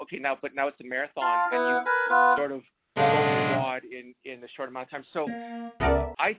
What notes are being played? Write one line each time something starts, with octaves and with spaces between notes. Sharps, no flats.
F4 F5 A5
B3 E4 B4 F#5
A#4 B4 G#5 B5
B3 F4 B4
B1 C#3 G#3 B3 D4 A4
A#3
C#2 B3 A4 A#4 D5 E5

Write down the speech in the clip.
okay, now, but now it's a marathon and you've sort of blown your wad in, in a short amount of time. So I